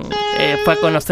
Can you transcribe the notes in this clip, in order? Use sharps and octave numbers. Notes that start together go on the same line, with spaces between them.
G#4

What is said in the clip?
eh, fue a